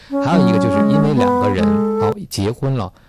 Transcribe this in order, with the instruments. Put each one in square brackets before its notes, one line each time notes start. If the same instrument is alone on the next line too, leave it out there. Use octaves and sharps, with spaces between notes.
[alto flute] C#4
[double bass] F#3 [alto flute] C#4
[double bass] G#3
[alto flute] B3
[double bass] G#3 [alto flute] A4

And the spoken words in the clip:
还有一个就是因为两个人哦结婚了，